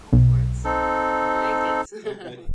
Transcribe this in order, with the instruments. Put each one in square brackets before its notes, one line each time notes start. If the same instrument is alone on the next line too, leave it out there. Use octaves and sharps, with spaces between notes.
[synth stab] B1
[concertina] C4 D#4 A4